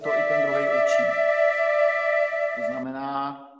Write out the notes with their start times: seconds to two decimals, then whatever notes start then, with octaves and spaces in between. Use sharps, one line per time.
0.02 D5 E5